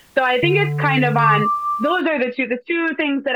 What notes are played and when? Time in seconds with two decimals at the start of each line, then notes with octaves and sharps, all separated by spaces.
0.43 D3
1.19 D6